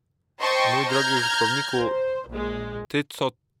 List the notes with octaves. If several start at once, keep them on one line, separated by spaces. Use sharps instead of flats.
C5 D#5 G5 A5 C6 C#6
A#5 F6 G6 G#6
C5
A#1 G#3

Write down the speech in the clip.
mój drogi użytkowniku, ty co,